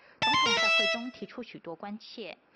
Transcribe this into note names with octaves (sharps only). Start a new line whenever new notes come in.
A5
C6
A#4
E5